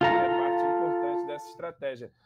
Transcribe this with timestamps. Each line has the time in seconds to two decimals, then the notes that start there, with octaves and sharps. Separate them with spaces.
0.01 F4 A4 A#5